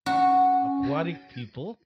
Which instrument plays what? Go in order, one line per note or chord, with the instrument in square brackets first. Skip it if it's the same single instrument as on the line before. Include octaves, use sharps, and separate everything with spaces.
[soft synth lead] C#4 [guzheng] F#4